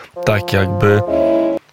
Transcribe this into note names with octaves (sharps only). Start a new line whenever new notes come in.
F3
D#2 G#3 C#4 E4